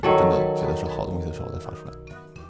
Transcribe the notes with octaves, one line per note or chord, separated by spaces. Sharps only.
D#3 F#3 A4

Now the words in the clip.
真的觉得是好东西的时候再发出来。